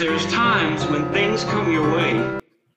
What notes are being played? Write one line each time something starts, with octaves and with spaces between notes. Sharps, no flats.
G2 F3 C#6
C#2 C3 G3
E2 C#3 F3
C#2 C#3 F3
F2 C3 E3 G3 C#6
C6
C#2 C3 E3 G3 C#6
E6
E3 G3 F6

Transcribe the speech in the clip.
there's times when things come your way